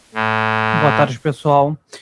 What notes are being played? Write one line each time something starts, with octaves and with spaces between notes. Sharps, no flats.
A2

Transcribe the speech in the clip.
Boa tarde, pessoal.